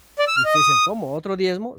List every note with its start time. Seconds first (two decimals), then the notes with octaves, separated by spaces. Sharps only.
0.19 D5
0.28 E6
0.36 F6
0.45 D#5
0.54 D#6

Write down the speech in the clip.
Y ustedes dicen, ¿cómo? ¿Otro diezmo?